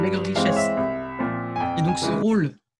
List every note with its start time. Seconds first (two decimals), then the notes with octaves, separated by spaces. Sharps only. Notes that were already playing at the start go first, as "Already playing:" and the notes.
Already playing: G2
0.35 E3 G#3 C4 F5
0.47 C#5
0.56 E5
0.77 C2
1.19 A#2 F3 C4
1.56 G#5
1.60 F2 G5
1.88 G#5
2.02 C#3 E3 G#3